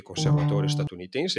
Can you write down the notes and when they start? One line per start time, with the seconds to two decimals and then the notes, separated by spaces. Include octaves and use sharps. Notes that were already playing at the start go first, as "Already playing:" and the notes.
0.17 D#3
0.26 D3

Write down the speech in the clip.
conservatori statunitensi